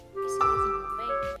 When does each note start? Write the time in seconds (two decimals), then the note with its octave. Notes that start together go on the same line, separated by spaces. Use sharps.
0.15 G4
0.41 D6 E6
1.09 C#5